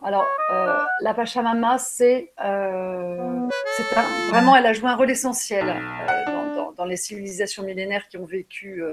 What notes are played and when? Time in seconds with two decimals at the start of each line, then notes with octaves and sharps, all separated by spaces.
0.20 C#5
0.38 D#5
0.66 D4
0.86 F#5
3.18 B3
3.50 B4 C#5
3.66 A4
4.11 F4
4.32 F#3 A5
5.61 B1
6.08 F#5
6.27 D4